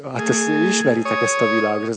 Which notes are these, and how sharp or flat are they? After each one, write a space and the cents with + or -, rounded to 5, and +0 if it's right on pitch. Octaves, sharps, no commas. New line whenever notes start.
A3 +40 G#4 +0
C#5 +0 D#6 +5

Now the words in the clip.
hát ezt ismeritek ezt a világot. Ez